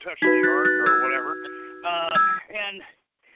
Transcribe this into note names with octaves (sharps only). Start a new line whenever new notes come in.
D#4 F#4 B4 G#6 B6
F#6 A6
F#6 A6
E6 G#6
E6 G#6